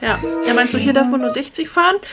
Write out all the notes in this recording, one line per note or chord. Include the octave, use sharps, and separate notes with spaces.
A1 A#5 E7
E4 A#4 B4 D#5 E5
G2 A3 C#4 E7
B3
D#5 D#6